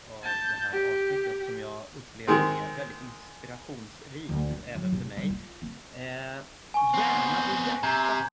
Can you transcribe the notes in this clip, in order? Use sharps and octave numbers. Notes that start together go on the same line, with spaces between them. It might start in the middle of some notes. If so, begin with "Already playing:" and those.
A5 G6
G4
D#3 G#3 C4
D2
D4
F#3
C3
G3
F4
C4
G#5 C#6
B3 C4
C3 A#5 G6 G#6